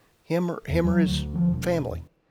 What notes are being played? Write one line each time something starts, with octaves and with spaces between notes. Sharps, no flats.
E2
F#3
D2
F3
E1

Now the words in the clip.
Him or, him or his family?